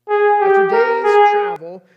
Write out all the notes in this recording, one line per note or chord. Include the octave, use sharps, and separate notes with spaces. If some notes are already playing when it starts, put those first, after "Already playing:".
G#4
G4
A#4
G#4